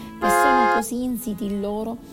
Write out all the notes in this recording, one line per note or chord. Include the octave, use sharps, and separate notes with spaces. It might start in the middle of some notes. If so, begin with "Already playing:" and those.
F4 G#4 C5 F5 G#5